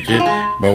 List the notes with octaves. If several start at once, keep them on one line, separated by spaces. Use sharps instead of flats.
G3
E4
F4
G#3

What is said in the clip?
که با